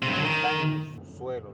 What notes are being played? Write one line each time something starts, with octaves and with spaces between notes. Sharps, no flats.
C3
G2
F#3
D3
D#3